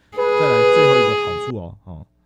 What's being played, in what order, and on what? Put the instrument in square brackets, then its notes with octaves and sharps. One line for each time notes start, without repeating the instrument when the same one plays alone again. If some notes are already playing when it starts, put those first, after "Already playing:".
[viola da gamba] G#4 [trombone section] B4